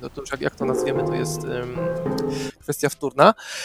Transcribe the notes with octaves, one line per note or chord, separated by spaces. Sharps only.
A#3 B3 D#4 G4 G#4
F#4 G#4 A4 C5
D#3 F4 A#4
E3 C5
D3 G#3 C4 G#4 A4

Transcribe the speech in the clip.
No to już jak, jak to nazwiemy, to jest um, kwestia wtórna.